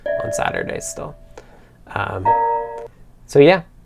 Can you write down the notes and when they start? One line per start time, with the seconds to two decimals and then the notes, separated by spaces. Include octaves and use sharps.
0.06 D5 E5
2.25 A#4 D5 F5 A#5